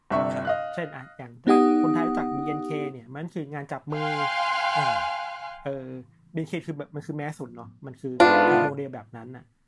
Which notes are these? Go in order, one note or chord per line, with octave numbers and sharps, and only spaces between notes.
G1 C3 D4 E5 C#6
D#5 F5 F#6
B3 D#4 G4 F#5 D#6
F5 G5 G#5 C6 F6 F#6
G#2 A3 B3 D4 F4